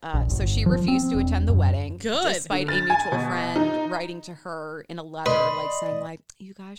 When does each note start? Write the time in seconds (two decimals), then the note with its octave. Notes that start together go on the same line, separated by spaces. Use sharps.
0.14 A#1
0.30 G1
0.66 F3
0.88 C4
1.15 E1
1.49 F#2
2.51 D3
2.68 A6
2.90 G#5
3.12 B2
3.56 D#4
5.26 B4 D5 D#5 B5 C6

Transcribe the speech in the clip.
Uh, so she refused to attend the wedding, Good. despite a mutual friend writing to her in a letter, like saying, like, you guys